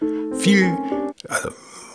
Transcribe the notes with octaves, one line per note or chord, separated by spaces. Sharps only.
A3 D#4
C4
A#4
C#4
D4 G4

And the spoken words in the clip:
viel, also